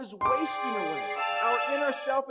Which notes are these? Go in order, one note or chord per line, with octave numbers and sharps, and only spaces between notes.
G#4 D5 G5 C6 D6 C7
D5 F5 G#5 A5 E6